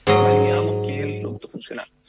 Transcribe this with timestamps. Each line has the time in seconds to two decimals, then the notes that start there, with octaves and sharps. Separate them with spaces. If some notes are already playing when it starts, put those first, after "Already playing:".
0.07 G#2 F#3 D#5